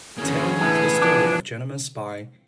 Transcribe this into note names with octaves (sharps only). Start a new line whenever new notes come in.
D3 E3 A#3 C#4 F#4 G#4
C#2 A2 B3 E4
F3 D4